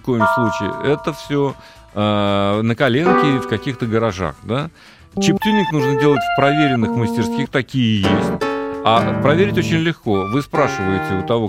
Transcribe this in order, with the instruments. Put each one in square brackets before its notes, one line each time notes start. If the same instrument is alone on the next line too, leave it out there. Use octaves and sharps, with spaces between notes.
[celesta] E5 A#5 B5 D6 F6
[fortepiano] B3 [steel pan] F#4 G4
[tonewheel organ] G3
A5
A4
F5
A#3
[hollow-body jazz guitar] E2 C#3 F#3 G3 A3 A#3
C#4 A4
D#2 A2 G3
[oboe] D6
[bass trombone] C#3 [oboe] F4 [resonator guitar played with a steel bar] G4
[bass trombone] D#3